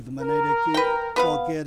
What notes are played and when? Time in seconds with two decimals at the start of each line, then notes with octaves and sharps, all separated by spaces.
0.21 A#4
0.74 B4 G5
1.16 B3 B4 F5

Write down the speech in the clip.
de maneira que qualquer